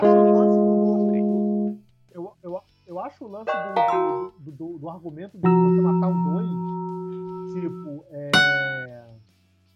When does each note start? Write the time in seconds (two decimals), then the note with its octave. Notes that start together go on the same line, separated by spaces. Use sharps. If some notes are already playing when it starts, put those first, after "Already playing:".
0.02 G#3 F4
3.47 A#4 D5 D#5 G5 C#6 F#6
3.76 A#4 F5 G5 A5 A#5
3.88 F#4 A5 C6 E6
5.43 F3 F#4 A#5 E6
8.33 F#5